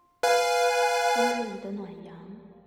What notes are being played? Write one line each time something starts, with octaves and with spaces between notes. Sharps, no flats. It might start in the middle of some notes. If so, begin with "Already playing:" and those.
B4 F5 G#5